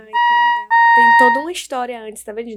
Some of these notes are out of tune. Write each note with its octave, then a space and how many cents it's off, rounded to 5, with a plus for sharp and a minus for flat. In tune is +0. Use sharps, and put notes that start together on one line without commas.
A#5 +40
A#5 +0